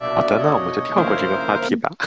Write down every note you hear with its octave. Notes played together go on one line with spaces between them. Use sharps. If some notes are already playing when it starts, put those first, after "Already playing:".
Already playing: C2 B2 F#3 A#3 D4 D5 E5
C#5 D#5
C#3 F3 A#3 C#4 E4 A#4 C5
A#4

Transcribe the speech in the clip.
好的，那我们就跳过这个话题吧。